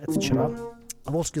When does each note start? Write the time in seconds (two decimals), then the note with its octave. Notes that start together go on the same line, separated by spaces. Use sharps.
0.08 D#3
0.16 G3
0.24 C#3
0.31 C3
0.39 A#3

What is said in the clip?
это вчера, Волжский